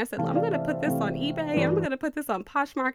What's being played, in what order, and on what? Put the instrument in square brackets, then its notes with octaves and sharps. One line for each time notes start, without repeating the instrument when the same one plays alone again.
[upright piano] C3 E3 A3 C4 F5 A5
D5 F5
C5 E5
C5 E5
C3 E3 A3 C4
G2 E3 A3 D4 B4 D5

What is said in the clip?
I said, I'm gonna put this on eBay, and I'm gonna put this on Poshmark,